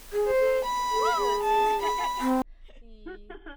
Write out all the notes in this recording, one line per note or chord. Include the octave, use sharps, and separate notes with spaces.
G#4
C5
A4
B5
A4
G#4
A5
B5
C4